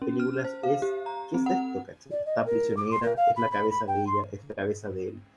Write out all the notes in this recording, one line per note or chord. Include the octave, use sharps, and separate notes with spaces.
C#4
F6
C5
F5
G4
A#5
C4
F#5
D5
D#5
A#4
D6
C6
A#4
F5
B5
B5
B5
G5
C6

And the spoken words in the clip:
películas es, ¿qué es esto, cachai? Está prisionera, es la cabeza de ella, es la cabeza de él,